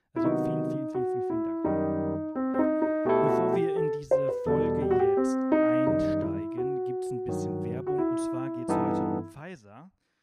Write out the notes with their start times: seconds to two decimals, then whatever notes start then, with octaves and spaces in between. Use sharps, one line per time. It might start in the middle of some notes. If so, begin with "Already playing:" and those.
0.16 E4
0.24 C3 D#3 F#3 B3 D#4 F#4
0.94 F#4
1.30 E4
1.64 F#2 D#3 G3 D#4
2.35 C4
2.54 C4
2.59 D#4
2.82 D#4
3.05 B2 A3 E4 G4 A4
3.29 F#4
3.52 G4
3.76 A4
4.11 C5
4.29 B4
4.46 E2 B2 G3 A4
4.82 G4
4.91 F#4
4.99 G4
5.17 C4
5.52 D#4
5.87 F#2 D#3 G3 D#4
6.22 E4
6.58 F#4
7.27 G2 D#3 F#3
7.87 F#4
7.98 E4
8.68 G2 E3 B3 D#4 A4